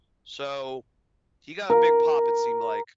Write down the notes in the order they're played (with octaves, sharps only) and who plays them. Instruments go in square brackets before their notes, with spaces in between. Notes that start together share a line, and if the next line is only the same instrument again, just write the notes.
[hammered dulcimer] A#4